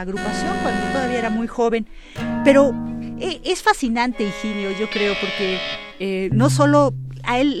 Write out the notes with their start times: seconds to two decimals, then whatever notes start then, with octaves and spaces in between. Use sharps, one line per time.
0.16 F2 G3 B3 F#4
2.16 G#2 D#3 A#3
4.14 G#3 C#5
4.92 D5 E5
6.32 C3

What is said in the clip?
agrupación cuando todavía era muy joven. Pero eh, es fascinante, Higinio, yo creo, porque eh, no solo a él